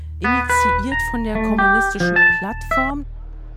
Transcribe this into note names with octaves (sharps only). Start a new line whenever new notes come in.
B3
B4
A#5
A3
G4
F3
A5
E5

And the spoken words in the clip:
initiiert von der kommunistischen Plattform.